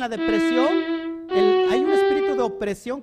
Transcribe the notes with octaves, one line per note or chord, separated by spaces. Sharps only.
E4
F#4
G4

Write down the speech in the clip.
la depresión, hay un espíritu de opresión